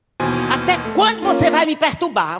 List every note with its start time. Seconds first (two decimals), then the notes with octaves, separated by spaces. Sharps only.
0.20 D#2 B2 E3 C5 G#5
0.85 A3
1.22 A#3 C#4 F4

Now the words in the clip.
até quando você vai me perturbar?